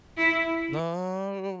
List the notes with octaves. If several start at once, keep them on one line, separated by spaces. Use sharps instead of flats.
E4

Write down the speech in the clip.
na